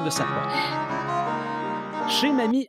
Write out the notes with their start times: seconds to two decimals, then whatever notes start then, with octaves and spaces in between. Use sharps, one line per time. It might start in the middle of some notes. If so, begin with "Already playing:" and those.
Already playing: E3 C#4
0.16 C#2
0.52 C#2 D4
0.70 D#4
0.89 C#2 E4
1.07 F4
1.26 A#3 D#4
1.63 G3
1.92 D#4
2.00 A#3 D4
2.36 A#3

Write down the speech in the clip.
de sa poche. Chez Mamie,